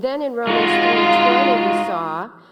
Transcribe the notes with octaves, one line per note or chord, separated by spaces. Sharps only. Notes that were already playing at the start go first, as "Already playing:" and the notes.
G#3 D#4 F4 F#4